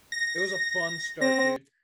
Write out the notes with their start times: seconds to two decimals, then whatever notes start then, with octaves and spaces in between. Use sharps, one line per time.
0.12 A#6
1.21 C4 A#6